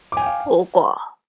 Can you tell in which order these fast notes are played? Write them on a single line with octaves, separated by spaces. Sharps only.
D6 G#5 G5 F5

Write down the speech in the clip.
不过